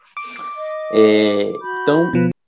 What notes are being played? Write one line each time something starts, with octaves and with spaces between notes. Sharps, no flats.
D6
D#5
F#4 B5 G6
B2 F3 B4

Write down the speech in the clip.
É, então,